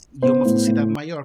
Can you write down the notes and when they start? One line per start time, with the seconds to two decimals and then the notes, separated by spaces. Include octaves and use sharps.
0.22 B3 C5
0.45 A2
0.67 A2